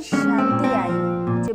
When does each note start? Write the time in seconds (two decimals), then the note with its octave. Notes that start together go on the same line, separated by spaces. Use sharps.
0.13 G#3 C#4
0.38 C4
0.50 A#2
0.64 C4
0.89 F3
1.27 A#2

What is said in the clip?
शांति आई, जो